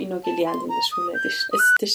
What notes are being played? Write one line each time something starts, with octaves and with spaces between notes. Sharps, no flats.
A5
C6
A#5
D#6
G6
D#6
F#6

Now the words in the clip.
ich nur gelernt in der Schule. Das, es, das